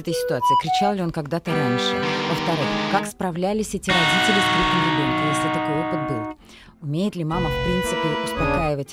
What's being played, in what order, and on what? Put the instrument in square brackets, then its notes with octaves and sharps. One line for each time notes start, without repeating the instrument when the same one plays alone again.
[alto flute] B4
B5
F#5
[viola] G3 B3
[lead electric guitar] D3 D#3
[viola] G#3
[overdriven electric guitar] D#4 F#4
[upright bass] F1 B1 [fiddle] B4
[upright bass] A3 [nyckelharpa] A#3 E4
[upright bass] D#1 F2 [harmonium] C#3 D4 C#5 [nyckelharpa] D#6